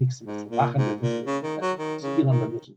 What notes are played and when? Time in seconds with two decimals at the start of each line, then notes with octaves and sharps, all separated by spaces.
0.24 G#2
0.50 A#2
0.75 G#2
1.01 A#2
1.26 C#3
1.43 D#3
1.61 F#3
1.77 D#3
2.03 C#3
2.29 D#3